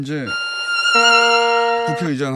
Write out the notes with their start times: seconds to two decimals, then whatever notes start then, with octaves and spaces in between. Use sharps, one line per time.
0.28 F6
0.95 A#3